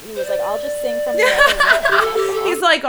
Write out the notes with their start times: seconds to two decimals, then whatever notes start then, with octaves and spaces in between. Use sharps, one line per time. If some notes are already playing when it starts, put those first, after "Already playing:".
0.16 C5
0.25 D5
1.65 E5
1.81 E5
1.91 G4
2.00 A4
2.17 G4
2.34 A4